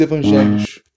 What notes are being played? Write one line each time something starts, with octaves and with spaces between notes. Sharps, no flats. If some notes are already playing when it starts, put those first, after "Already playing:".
G#2